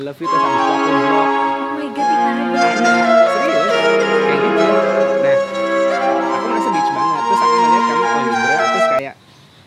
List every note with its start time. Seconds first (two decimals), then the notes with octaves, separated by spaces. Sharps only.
0.24 C#4 E4 G#4 C#5 C6
0.46 A#5
0.58 G5
0.68 G#5
0.89 C6
1.12 A#5
1.19 G#5
1.27 A#5
1.97 F3 A#3 F4 G#5
2.55 F5
2.83 F5
3.05 E5
3.27 C#5
3.49 E5
3.70 E3 G3 C4 F4 G#4 A#4
3.99 C5
4.03 A#4
4.57 E5
4.69 C#5
4.82 C5
4.95 C#5
5.43 G3 C4 E4
5.91 F5
6.00 G5
6.10 G#5
6.20 A#5
6.30 C6
6.51 A#5
6.72 G#5
6.94 C6
7.16 A#3 F4 A#4 A#5
7.37 C6
7.59 A#5
7.80 C6
8.02 G#5
8.31 G#5
8.34 G5
8.59 E5